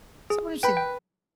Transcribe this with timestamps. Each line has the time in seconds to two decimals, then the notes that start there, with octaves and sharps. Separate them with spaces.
0.30 G#4
0.63 B4 G5 B5
0.77 G5